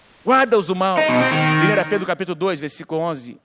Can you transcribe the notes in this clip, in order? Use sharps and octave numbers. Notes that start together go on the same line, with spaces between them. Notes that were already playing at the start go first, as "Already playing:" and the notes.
D#4
B2
C4
D#3